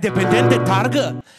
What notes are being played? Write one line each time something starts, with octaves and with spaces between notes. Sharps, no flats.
B2
A#2
D3
A#2
B2